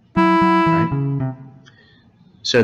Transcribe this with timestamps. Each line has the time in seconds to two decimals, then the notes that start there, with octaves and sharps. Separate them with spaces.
0.17 F#3 E4
0.42 F#3
0.67 E3
0.92 C#3
1.20 C3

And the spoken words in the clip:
Right? So